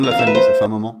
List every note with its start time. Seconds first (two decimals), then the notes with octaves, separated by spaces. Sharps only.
0.03 A#5
0.11 F5
0.19 E5
0.27 B4
0.35 C5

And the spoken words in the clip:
de la famille. Ça fait un moment.